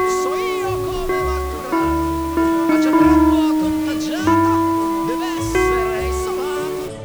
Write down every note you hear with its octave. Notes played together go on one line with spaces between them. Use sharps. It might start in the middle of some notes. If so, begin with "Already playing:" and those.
Already playing: F#4
F#4
E4
E4
D#4
E4
D#4
E4
F#4